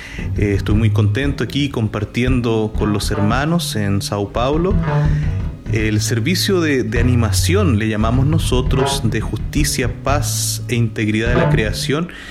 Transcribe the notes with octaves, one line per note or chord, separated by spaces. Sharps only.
F#2
F#2
F#2
G#2
E2
B2
D3
C#3
C#3
D3
D3
C#3
D3
E3
C#3
D3
D3
F#2
E2
A2
A2
F#2
E2
A2
G#2
A2
D3
D3
B2
C#3
D3
C#3
D3
D3
C#3
B2
A2
C#3
E3
D3
E3
D3